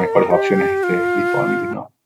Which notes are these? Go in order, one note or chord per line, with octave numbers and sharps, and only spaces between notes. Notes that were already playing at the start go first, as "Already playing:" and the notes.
Already playing: A#4
G4
F4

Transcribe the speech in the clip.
mejores opciones este, disponibles, ¿no?